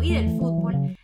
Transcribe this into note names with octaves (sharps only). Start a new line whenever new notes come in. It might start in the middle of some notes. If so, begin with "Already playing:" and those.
Already playing: E2
A3
E3
E3
F#3
C#3